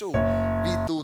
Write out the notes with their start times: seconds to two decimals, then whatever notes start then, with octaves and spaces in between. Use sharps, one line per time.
0.14 F#1 C#5